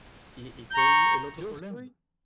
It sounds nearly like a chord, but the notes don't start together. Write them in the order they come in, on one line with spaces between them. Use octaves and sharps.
G6 A#5 C#6